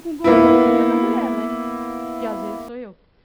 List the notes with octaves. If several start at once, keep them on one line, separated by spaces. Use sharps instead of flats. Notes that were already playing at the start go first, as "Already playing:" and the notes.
A#3 B3 E4